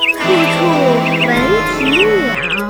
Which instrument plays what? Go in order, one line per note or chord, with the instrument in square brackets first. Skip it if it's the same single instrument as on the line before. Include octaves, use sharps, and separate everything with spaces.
[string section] E3 G#3 C4 E4 G4 [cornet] D4
[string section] D#3 F#3 A3 D4 [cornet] F4
[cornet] F#4